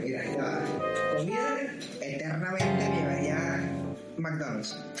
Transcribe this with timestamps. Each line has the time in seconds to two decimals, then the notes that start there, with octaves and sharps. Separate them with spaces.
0.23 C#2 D3 D#3 G3 B3
0.78 A1 C5 D#5
1.28 A4
2.60 F#2 C#3 F3 G3 C#4 F4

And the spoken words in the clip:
mira, te va. Comida, eternamente me llevaría McDonald's.